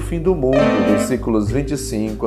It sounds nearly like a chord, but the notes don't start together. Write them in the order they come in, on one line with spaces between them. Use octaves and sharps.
D#5 D5 C4 A3 B3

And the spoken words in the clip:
fim do mundo, versículos 25